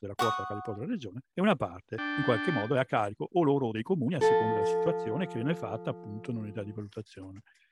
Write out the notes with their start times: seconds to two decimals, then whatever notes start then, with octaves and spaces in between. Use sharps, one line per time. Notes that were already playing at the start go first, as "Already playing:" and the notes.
0.19 F#5 C#6 D#6
1.98 D4 G5
4.21 F3 A4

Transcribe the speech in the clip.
della quota della casa di riposo della regione e una parte in qualche modo è a carico o loro o dei comuni a seconda della situazione che viene fatta appunto in unità di valutazione